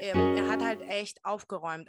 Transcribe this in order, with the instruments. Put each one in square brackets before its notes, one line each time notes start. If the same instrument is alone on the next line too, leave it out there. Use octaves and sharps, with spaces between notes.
[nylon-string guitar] C#4 F#4 G#4 A#4 D#5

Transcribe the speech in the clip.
Ähm, er hat halt echt aufgeräumt.